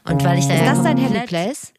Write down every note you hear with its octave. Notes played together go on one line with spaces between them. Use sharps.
C#3
F3 A#3